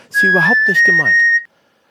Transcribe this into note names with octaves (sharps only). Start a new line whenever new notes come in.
G#6
A6
A#6
A#6